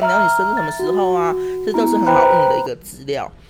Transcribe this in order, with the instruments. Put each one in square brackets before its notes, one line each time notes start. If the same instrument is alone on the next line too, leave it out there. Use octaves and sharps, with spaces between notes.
[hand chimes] E5 A#5 F6
A6
F#4
B3 E4 A#5
B4 C5 G5 A#5 B5 F#6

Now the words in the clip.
然后你生日什么时候啊？这都是很好问的一个资料。